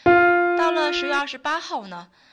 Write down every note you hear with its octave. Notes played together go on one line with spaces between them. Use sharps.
F4